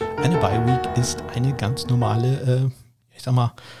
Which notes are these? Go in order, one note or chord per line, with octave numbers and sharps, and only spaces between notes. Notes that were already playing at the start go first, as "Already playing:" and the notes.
F1 A4
D3 A#4
F1 A4
D#2 F#4
D#2 F#4
F1
D#2
F1
F1
D#2
D#2
D#2
F1 F#4